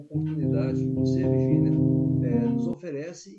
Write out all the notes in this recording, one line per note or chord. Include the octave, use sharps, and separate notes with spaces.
D#3
C3
C3
C3
C3
D#3
C3
C3
A#3